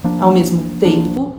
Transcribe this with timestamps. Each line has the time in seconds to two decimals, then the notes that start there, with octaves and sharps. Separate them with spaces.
0.04 F3 A#3 D4
0.85 F3 A#3 D4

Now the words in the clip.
ao mesmo tempo